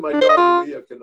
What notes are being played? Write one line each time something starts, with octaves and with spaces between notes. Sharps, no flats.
D4
C5
D#5
F4